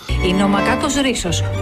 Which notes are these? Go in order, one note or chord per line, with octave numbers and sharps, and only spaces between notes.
D2 D3
C5 E5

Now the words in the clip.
Είναι ο μακάκος ρίσος.